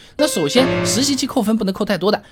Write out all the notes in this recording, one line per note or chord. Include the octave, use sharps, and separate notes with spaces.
C5
A#1 G#2 F3 C#5